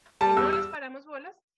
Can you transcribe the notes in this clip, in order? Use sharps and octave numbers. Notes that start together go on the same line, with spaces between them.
G3 A5
E2 E6
E6